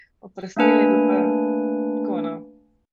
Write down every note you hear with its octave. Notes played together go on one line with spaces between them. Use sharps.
A3 A#3 D4 B4 G#5